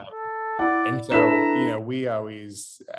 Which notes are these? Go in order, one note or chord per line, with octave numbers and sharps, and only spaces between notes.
A4
E4 D5 F#5
D4 E4 A4 B4 A#5 B6 E7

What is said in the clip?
Uh, and so, you know, we always